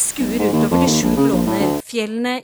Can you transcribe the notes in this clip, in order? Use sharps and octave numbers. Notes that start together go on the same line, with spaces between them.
B1
G#2
D#2
F2
D#2
A#1
C#3
A#1
A2
D2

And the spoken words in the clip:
skuer utover de sju blåner, fjellene